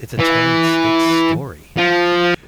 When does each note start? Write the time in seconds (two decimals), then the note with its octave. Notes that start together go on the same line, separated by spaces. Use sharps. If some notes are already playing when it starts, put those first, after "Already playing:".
0.19 E3
1.77 F3